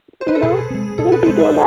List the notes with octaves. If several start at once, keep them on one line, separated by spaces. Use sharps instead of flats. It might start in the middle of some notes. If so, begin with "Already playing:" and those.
C5
B4
A4
B2 G#4
G#3 C4
B2 A4
B4
G#3 C4 C5
E5